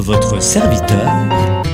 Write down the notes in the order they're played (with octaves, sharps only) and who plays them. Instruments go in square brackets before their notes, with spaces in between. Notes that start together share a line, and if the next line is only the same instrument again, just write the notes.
[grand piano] A#3 [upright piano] C5
[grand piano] F#3
[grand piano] F4 [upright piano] D#5
[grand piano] F4
[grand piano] C4 [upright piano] A5
[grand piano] F#3 [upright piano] A#5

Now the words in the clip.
votre serviteur,